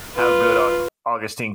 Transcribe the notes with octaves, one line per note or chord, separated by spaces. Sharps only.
F4 B4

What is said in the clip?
how good Agustin